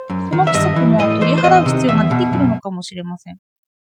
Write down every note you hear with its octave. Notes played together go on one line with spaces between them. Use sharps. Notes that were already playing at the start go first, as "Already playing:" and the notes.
Already playing: C5
F#2
D#3
E5
G2 D#5
E3
A2 D#5
E3 C5
C5
E2 D#5
C3 D#3
E2 E5
B2
F#2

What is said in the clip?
この規則も取り払う必要が出てくるのかもしれません。